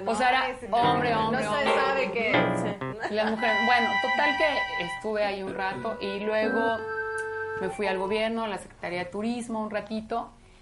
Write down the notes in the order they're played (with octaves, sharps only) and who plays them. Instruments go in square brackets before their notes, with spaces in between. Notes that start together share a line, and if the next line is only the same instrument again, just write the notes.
[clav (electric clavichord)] G2 D#3 C4
G4 A4 A#4 C5 C#5
B1 F3 D4 E4 G#4 G5
C3
[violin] G5 B5
[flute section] B4
[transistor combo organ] A#3 B3 C#4 [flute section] E6 G6
[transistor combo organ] A4
[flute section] G5
A4 A5 B5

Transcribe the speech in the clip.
No O sea, era hombre, hombre, No se hombre, sabe hombre. que... Sí. La mujer, bueno, total que estuve ahí un rato y luego me fui al gobierno, a la Secretaría de Turismo un ratito